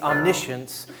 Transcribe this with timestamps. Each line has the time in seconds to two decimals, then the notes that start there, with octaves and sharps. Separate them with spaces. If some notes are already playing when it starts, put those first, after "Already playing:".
0.08 C#2 B2 F#3 F4